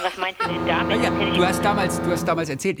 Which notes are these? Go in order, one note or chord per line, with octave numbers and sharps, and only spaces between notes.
E2 A2 F3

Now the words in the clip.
Was meinst du denn damit? Naja, du hast damals, du hast damals erzählt.